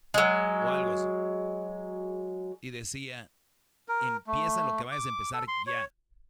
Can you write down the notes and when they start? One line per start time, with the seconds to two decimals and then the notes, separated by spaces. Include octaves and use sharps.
0.14 F#3 G#3
3.88 A#4
4.27 A3
4.92 D6
5.33 A4
5.48 C6
5.67 C#5